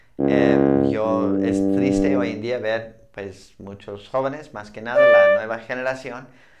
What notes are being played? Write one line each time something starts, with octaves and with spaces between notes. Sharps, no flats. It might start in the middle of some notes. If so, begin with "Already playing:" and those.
C#2
G2
D5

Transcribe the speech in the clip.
eh, yo, es triste hoy en día ver, pues muchos jóvenes, más que nada la nueva generación,